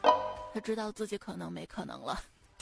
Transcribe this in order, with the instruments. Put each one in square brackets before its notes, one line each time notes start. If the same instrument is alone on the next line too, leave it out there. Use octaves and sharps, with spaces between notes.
[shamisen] C5 D#5 B5